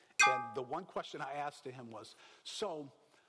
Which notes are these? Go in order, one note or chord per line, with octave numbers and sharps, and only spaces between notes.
G#5 D6 D#6 G6 C7 D#7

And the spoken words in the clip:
And the one question I asked to him was So,